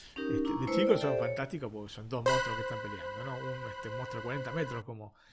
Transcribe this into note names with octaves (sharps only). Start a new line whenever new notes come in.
C#4 D#4 G4 A#4
D4 E4 A#5 C#6
G#3 A3 E4 B4 C5 E6
D5 G5 A5
G4 A4 C5 D5 E5
C#5
C5 B5 F#6